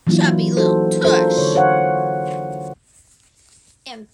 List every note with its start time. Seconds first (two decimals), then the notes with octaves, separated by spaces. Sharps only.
0.07 E3 F#3 A#3 D4 E4 F4
0.57 D#4 F#4 A4 C5
1.04 D4 F4 A4 A#4 C5
1.38 D3 C#5
1.55 C5 C#5 F5 F#5